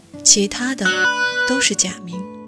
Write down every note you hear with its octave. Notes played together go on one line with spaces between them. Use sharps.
F#3 F#6
B4